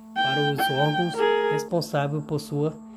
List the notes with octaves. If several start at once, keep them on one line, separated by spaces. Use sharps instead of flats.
G5
G5
G#4 A#4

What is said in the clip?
para os órgãos responsáveis por sua